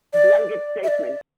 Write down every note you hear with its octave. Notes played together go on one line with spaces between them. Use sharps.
D5
E5
D5